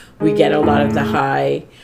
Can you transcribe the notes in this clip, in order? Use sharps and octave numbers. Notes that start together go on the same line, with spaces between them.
G#3
A2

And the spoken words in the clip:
we get a lot of the high